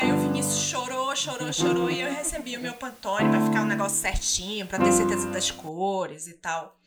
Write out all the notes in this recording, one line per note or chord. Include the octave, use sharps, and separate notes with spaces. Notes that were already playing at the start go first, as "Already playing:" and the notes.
G2 D3 F3 B3 D4
F3 C4 F4
D3 A3 C4 E4
G2 F3 C4 F4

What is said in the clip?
Aí o Vinícius chorou, chorou, chorou, e eu recebi o meu Pantone pra ficar um negócio certinho, pra ter certeza das cores e tal.